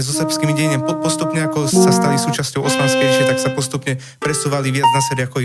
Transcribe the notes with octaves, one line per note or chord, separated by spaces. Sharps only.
D#4
F#3 A#3 F#4
C4 C5
G4 A4
A#5